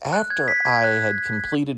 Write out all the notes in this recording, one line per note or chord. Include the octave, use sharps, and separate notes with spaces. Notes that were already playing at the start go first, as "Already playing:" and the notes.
F#6
G#6
B6
G#6
F#6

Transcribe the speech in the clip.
after I had completed